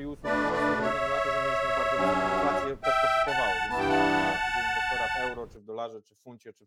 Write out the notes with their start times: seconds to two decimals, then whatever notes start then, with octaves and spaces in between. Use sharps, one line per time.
0.24 B2 A3 D4 B4 D5
0.53 B4 D5
0.82 C#5 E5
1.98 G2 F#3 C#4
2.83 E5 G5
3.27 F#5 A5
3.70 G2 E3 B3 A5
3.79 G5
3.89 F#5 A5